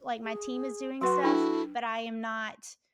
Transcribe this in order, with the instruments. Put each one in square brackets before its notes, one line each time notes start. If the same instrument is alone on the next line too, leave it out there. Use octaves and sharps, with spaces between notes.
[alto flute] G#4
[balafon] F#3 B4 F#5 [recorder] F#4 [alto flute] C6
[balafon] D4 G5 [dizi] E4 [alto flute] A4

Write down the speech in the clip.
Like, my team is doing stuff, but I am not